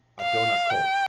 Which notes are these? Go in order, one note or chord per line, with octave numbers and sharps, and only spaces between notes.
F5
G5